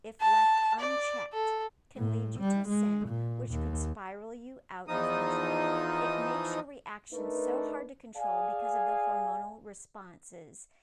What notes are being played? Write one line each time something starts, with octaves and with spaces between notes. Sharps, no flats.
A5
D5
A4
A2
G3
G#3
A#2
D#2
E2 F3 D#4 D#6
A3 D4 D#4 A#4 B4
G#4 D5 F5 G#5